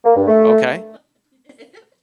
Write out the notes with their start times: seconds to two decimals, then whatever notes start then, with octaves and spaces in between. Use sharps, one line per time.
0.05 A#3
0.16 G2
0.28 A3